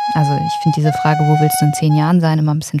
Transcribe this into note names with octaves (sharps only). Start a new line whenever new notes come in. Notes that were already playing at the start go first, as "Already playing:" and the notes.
Already playing: G#5
F5
F#5
G#5